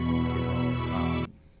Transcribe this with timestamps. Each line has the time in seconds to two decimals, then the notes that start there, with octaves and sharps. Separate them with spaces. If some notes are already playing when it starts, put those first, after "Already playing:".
Already playing: E2 B2 B5 C#6
0.14 E6
0.71 D6